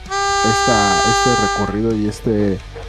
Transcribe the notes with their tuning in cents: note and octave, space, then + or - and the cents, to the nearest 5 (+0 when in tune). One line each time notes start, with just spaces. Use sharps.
G4 +25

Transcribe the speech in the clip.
esta este recorrido y este